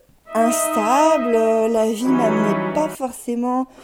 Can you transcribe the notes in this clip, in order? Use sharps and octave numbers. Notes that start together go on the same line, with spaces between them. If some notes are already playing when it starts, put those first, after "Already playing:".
D#4 D#5 E5
E3 F#3 G3 C#4 D#4 B5